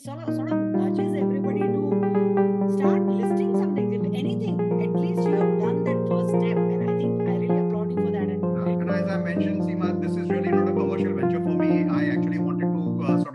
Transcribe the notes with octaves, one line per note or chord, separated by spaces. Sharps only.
A#2
A#2 D#4
G3 D#4
G3 F4
A#2 G4
G3
A#2 G4
G#4
G4
A#2
G3 G#4
G4
G3 G#4
G3 G4
G3
G3 F4
G3
G4
G3 F4
G3
A#2 G#4
F3
A#2
F3
G#4
F3 A#4
F3
F3 A#4
G#4
G4
F3 G#4
A#2 A#4
A#2 C5
F3 C5
G#4
F3 A#4
F3 G#4
A#2
G#4
A#2
G#4
F3
F3 G#4
G2
G2 G#4
G2
F3 C5
F3
G2 D5
F3
G2 D#4
F3
G2 F4
F3
G2 G4
F4
G2 G4
G2 A#4
G2
F3 F4
F3 D#4
D#4
F3 D4
A#2 D4
F3
F3
F3
A#2
F3 D4